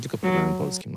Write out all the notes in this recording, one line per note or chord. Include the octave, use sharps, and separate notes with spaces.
F#3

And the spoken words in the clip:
tylko problemem polskim,